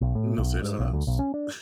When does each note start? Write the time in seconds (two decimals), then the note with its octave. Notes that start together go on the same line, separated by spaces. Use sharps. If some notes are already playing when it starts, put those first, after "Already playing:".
0.01 B1
0.15 A2
0.38 B1
0.62 G#2
0.79 B1
0.93 D2
1.07 B1
1.19 C#4
1.34 D4